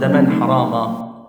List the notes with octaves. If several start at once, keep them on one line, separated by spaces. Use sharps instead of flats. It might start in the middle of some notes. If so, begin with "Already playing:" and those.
F#3
C4
A3
D#4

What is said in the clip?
دما حراما.